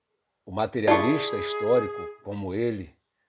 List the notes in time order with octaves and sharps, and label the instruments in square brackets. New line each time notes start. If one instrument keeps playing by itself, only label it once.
[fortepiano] E4 G4 [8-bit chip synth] F4 C#6 [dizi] G#4 [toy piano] D5 A5